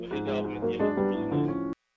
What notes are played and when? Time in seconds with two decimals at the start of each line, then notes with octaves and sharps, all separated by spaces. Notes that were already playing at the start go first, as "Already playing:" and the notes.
Already playing: F3
0.11 G#2
0.27 G#3
0.44 G#2
0.62 F#3 A#3
0.79 G#3 D4
0.97 G3 B3
1.14 A2
1.31 D3 F3
1.48 C#4